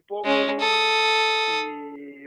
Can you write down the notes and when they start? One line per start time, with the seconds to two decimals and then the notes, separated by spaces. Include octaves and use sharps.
0.24 G#3 C#4
0.60 A4 D#6